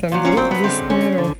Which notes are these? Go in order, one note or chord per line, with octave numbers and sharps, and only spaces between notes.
A#2 F#3
C#4
C4
B3
F#2 D3 F3 G#3 C4
C#4
D3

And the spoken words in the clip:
там 10 номеров.